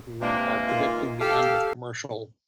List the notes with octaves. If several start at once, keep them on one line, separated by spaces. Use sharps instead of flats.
C3 E3 G#3 A#3 D4
A#2 D#4 F4
G4 A4 F5